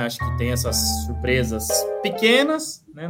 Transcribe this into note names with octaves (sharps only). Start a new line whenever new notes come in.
E2 B2 C#6 A#6
D#2 A3 G5
G#4 B4 C5 D5 D#5 G5
A4 F5